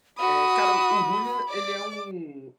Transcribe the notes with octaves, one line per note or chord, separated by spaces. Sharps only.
F#4 B5 D#6
D5 D6